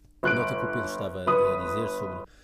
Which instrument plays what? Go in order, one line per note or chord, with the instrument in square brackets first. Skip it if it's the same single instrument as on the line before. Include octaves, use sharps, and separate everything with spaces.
[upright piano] G1 F#6 D7
G1 B4 D#6